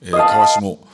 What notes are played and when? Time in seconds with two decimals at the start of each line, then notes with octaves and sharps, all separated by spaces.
0.13 D#5
0.16 F5
0.19 A5